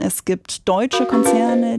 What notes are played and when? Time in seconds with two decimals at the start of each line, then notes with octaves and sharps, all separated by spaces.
0.93 F#4 A#4 F5 B5
1.11 C#4 G4 B4 C#6
1.25 D4 F4 A#4 B4 F5 A5
1.46 C5 D#5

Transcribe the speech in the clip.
es gibt deutsche Konzerne,